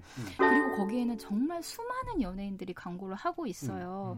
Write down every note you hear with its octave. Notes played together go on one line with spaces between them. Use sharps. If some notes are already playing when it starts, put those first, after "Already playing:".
C#4 F#4 A4 C#5 E5 A5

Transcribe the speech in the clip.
음. 그리고 거기에는 정말 수많은 연예인들이 광고를 하고 있어요.